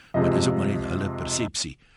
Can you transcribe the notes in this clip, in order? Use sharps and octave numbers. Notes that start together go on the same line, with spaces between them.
F2 C3 F3 G#3 D#5